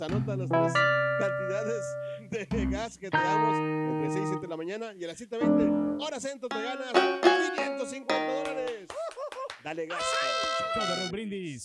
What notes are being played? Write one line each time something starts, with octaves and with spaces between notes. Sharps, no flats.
C3 B3
E3 E4
D5 F6 B6
C2
D#3 D#4 A#5 G6
F1 D4
C#4
C#4 F#4 F#5 G5
D4 F4 F#4 G#5
C#4
D#3
C5 E5
F#5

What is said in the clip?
Anota las tres cantidades de gas que te damos entre 6 y 7 de la mañana. Y a las 7.20 horas centro te ganas 550 dólares. Dale gas. show Show de Roll Brindis.